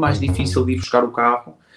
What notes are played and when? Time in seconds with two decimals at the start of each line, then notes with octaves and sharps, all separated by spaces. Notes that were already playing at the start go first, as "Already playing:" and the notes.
0.07 G#2
0.17 F#2
0.28 F#2
0.39 F#2